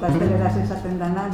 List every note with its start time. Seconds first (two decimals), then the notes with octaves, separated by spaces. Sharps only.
0.09 C#3
0.14 E3
0.20 F3
0.26 G#2